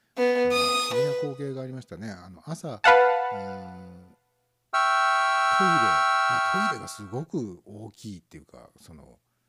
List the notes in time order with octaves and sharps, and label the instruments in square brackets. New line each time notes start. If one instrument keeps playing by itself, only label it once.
[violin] B3
D#6
B4
[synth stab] B4 F5 F#5 A5
[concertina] E5 G5 C#6 E6 F6